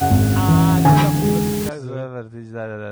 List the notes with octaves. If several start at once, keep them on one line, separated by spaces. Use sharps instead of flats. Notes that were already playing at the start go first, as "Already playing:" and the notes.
Already playing: F#2 C#3 F#5
G#1
E3
D3 G#5
G#3